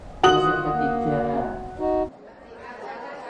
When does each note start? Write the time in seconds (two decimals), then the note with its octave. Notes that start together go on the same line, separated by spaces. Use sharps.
0.23 F4 F#4 D#6 F#7
0.72 A#3
1.79 D#4 F#4